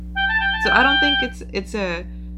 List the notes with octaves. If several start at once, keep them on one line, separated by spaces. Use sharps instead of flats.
G5
A5
G5
A5
G5